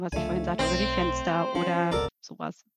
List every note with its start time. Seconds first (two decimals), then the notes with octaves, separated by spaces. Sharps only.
0.12 C#2 D3 F3 A3 G#5
0.59 B1 C4 C5
1.55 F3 C#4
1.92 G1 C#2 B2 A4 A#4 D5